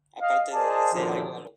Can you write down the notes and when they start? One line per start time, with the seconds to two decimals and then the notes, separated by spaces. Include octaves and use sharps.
0.22 D#5 F5
0.53 G#4 A#4 C5 D5 D#5 A5
0.94 F#2 A#2 D3 D#3 F3